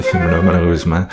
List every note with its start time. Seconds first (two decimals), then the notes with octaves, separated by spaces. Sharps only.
0.04 C5
0.11 F#4
0.19 F4
0.26 C#5